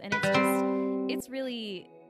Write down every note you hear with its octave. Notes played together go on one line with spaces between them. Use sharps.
B4
G3
C4